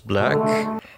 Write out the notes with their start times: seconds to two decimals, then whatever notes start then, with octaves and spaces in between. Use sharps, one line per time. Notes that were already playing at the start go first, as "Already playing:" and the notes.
0.19 B2
0.26 G#3
0.32 D3
0.38 A3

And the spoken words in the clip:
Black.